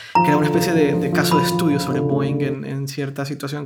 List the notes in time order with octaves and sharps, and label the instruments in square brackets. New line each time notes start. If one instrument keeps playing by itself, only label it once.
[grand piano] F3 [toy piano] A#5
[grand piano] D3
F3
D3
F3
F3
[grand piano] F3 [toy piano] B5
[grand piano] F3
F3
D3
A3
D3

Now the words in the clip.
que era una especie de, de caso de estudio sobre Boeing en, en cierta situación